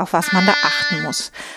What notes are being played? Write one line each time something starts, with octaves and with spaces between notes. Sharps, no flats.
D4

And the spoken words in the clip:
auf was man da achten muss.